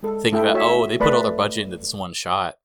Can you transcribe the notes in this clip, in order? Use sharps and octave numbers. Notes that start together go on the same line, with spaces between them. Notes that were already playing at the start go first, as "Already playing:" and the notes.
G#3 A4
A3 E4 A4 G5
F#4 C#5 E5
A3 B4 D5 B5